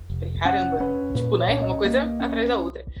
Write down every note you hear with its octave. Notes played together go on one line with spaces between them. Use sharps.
F1
C#4 F#5
C#4 B4
A#2 B4
C#5
C#4
D#5
A#3
C#4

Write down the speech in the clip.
Falei, caramba, tipo, né? Uma coisa atrás da outra.